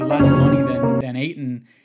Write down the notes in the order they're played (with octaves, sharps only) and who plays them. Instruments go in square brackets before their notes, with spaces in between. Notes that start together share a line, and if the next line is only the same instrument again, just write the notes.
[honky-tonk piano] D#4
D4
[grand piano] F#1 F2 C3 [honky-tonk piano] C#4
[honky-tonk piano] C#4
[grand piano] C3 [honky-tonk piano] A#3